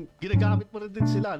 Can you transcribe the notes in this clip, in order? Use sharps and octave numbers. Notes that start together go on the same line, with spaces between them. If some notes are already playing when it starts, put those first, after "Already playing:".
G#2 F#3 C#4
B2 A3 D4